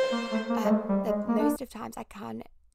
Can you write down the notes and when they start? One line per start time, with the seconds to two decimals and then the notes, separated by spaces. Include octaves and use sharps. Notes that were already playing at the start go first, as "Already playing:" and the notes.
Already playing: C5
0.12 A#3
0.32 A3
0.50 A#3
0.65 G#3
0.69 A3
0.89 G3
1.08 G#3
1.29 A#3
1.39 D4